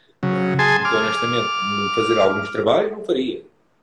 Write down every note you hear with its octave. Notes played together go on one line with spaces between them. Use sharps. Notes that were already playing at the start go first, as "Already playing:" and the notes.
C#3 F#3
G#4 G#5 A5 C6
D6 F6